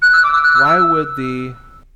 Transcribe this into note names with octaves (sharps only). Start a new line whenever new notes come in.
F#6
E6
D6
E6
F#6
E6
E6